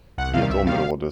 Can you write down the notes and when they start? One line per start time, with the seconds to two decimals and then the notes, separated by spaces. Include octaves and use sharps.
0.18 C2 F#5
0.34 C3 D#3 G3 F5
0.50 C2 E5
0.66 C3 D#3 G3 F5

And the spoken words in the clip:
i ett område